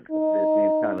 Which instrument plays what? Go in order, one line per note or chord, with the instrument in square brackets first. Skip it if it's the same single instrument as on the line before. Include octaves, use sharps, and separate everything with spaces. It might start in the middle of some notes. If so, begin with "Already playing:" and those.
[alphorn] D#4